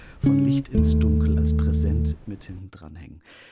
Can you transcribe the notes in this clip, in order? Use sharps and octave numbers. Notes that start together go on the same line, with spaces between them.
C#3 C#4
D#2 A3